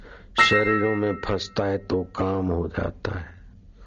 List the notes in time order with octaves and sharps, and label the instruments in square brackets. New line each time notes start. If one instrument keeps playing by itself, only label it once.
[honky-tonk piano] E6 A#6 C7 E7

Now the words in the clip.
शरीरों में फंसता है तो काम हो जाता है।